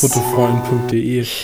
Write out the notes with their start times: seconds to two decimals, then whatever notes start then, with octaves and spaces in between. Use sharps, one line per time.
0.11 F#5
0.15 B2 G#5
0.24 A5
0.33 B2 B5
0.42 A5
0.50 B2
0.68 B2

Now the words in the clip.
Fotofreund.de.